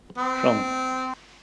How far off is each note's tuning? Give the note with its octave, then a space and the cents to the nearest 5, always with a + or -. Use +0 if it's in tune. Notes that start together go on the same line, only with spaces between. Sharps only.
C4 -20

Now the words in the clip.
from